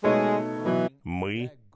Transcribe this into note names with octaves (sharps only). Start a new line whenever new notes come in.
B2 G#3 A3 D#4 A4 C#5
B2 E3 F#3